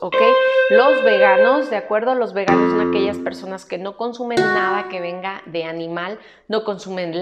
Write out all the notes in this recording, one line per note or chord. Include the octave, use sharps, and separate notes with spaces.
C5
F2
F#4